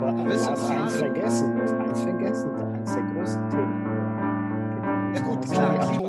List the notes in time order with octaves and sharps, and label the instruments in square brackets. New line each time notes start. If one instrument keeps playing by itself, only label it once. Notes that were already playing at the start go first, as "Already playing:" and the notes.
Already playing: [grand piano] A#2
A3 C4
A#2
A3 C4
A#2
A3 C4
A#2
A3 C4
A2
G3 D4
A2
G3 D4
A2
G3 D4
A2
G3 D4
C3
D#3 F#3 A3
C3